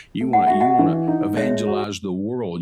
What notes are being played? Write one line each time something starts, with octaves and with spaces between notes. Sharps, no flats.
A3
F#5
F#4 E5
D#5 F#5
E3
D#4
G#3 C#5 E5
F#4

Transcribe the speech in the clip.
You want to you want to evangelize the world.